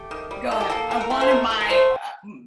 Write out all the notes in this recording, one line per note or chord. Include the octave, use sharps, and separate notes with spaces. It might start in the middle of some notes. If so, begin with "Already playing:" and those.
Already playing: A3 G4
D#3
G3
D#3 A4
G4
A#3 A4
A3 A4
A#4
A3 A4
C5
D#3 A#4
D#3 A4
A#4
A3 C5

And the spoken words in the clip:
go ahead. Uh, one of my uh,